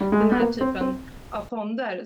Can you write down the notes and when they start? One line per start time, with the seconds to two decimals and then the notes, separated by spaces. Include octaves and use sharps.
0.01 G3
0.12 G#3
0.20 A3
0.32 B3
0.40 A#3
0.61 C4
0.81 C4